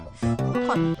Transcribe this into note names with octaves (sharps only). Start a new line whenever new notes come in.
A#2
C2
B3
E3